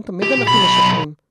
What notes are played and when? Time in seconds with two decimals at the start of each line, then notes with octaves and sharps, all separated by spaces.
0.22 G4
0.48 B1 B5